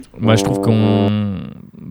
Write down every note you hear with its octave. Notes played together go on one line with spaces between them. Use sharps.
G2
G2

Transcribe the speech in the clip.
Moi, je trouve qu'on